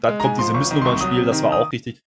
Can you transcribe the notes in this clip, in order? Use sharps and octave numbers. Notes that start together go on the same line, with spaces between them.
G#3
A#5
G#2 G#5
F3 C6
G#1 C#6
D#3
C6
C2 C#6
F#3 D#6
C3
D#3
D#6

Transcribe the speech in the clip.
Dann kommt diese Miss-Nummer ins Spiel, das war auch richtig.